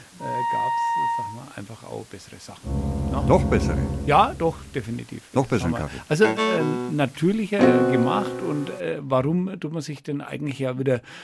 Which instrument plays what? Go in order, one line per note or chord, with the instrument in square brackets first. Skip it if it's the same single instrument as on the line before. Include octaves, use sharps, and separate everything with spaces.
[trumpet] A#5
[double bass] F1 C#2
[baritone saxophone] A2
A3
B2
[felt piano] B2 C4 F#4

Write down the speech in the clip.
äh, gab es, sag mal, einfach auch bessere Sachen. No? Noch bessere? Ja, doch, definitiv. Noch besseren Kaffee. Also äh, natürlicher gemacht und äh, warum tut man sich denn eigentlich ja wieder